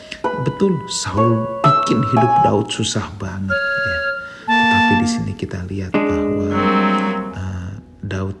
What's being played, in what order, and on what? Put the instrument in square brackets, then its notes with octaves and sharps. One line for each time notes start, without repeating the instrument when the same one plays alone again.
[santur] B4
C#5
E6
G#5
[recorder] C#5 [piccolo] F6
[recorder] A#3 [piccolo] A5
[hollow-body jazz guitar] G#3 D4
[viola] F#3 C4 [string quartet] G3 A#3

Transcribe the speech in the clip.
Betul, Saul bikin hidup Daud susah banget ya. Tetapi di sini kita lihat bahwa Daud